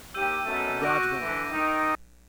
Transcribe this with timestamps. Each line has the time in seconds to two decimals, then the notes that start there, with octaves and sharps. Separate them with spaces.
0.14 D#2 G4 E6 G6 D#7
0.44 F#2 B2 A3
0.81 F#4 D6 A#6 D7
1.19 D3 E3
1.50 D#3 D#4